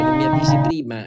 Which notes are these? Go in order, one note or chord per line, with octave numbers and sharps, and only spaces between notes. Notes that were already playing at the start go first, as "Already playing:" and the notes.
Already playing: A#2 C#3 D#4
C3 D#3
A#2 C#3